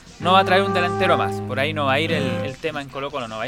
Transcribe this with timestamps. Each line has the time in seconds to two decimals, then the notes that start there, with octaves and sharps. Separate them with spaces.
0.22 G#2 G4
2.04 C4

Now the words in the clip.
no va a traer un delantero más. Por ahí no va a ir el, el tema en Colo Colo, no va a